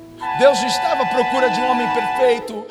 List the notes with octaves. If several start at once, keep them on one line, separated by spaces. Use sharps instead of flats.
F#5 G#5 A5 B5